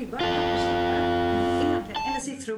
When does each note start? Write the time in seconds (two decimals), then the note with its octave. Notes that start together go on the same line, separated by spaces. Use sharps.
0.20 F4 A4
1.96 A5